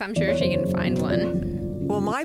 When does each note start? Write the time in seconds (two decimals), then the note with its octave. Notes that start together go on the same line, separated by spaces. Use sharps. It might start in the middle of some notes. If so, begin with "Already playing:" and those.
0.16 E2 D5
0.28 C#5
0.39 F#1 C5
0.54 C#5
0.64 F#1
0.87 B2
1.10 F2 D5
1.34 G1
1.58 F3
1.81 C#3